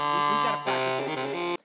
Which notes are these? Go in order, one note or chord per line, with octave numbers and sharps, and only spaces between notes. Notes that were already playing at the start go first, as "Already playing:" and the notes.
Already playing: D3
C3
C#3
D#3
C3
C#3
F3